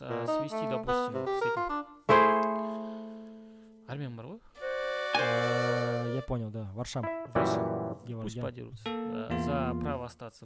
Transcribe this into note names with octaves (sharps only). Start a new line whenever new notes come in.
A#2
D#4
A3
B3
C3
G4
A#4
F4
D4
A3 E4 G#4 C5
F#4 C5 D5
A#4 C5 G#5
E4 E5
F#2 A#2 E3 G3 E4 F#4
A#3 A4
E2 A#3 F4